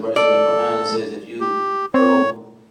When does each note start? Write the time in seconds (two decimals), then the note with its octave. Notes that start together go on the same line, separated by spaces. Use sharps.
0.16 A4 D5
1.40 G4
1.94 C4 C#5